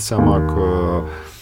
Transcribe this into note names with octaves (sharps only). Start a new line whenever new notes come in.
D#2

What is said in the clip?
seama că